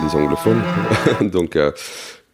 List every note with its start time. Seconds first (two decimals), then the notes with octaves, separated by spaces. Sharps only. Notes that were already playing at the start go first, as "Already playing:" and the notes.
Already playing: E3
0.44 F3
0.54 E3
0.63 F3
0.73 E3
0.82 A2
0.92 B2
1.02 A2